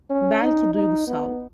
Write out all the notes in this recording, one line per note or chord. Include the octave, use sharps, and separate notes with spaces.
C#4
D#4
D#4
B3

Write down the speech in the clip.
belki duygusal,